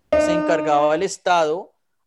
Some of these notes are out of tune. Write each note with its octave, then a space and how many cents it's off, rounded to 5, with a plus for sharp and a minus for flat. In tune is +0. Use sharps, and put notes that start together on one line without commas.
D#4 -35